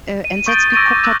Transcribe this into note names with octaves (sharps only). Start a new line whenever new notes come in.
D#7
C#6 D#6 G6 A6 D7 G7
D6 E6 G#6 A#6 D7 D#7
D6 E6 F#6 G6 D#7